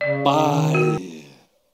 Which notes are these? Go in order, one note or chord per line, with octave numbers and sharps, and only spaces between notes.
C#3 D5
D#3
F#4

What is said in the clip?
Pai.